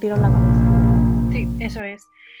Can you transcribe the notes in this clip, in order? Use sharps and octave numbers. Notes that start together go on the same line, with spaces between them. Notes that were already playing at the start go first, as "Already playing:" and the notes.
A#1 C3